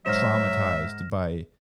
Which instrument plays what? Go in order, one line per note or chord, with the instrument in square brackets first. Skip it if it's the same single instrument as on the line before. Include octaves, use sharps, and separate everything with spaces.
[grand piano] G#2 C5 [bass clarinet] F#3 [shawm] E5 [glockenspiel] F6 A#6 E7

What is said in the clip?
traumatized by